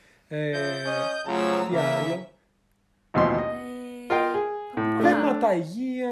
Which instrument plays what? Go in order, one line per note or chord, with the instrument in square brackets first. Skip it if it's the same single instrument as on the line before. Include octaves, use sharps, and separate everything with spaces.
[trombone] F3 [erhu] E5 [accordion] G6
[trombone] C#4 [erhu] D#5
[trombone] C#3 [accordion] F3 F#3 [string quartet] A3 E6 [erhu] A#5
[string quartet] C#3 E3 E5 [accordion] A#3 [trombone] E4
[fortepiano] A1 D#2 B2 F3 C6
D#5
F4 A#4 D#5 F5 G5
G#4
A2
A3 D4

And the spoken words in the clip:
ε, τι άλλο, Ε, πο- πολλά. θέματα υγείας.